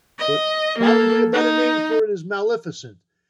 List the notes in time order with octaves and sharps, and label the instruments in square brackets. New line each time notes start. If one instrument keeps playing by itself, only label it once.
[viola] D#5
A#3 A4
D#4